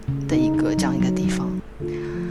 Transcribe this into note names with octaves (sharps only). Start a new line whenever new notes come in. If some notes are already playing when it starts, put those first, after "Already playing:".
C#3
D#4
D#4
F#3
F#3
F#3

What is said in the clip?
的一个这样一个地方。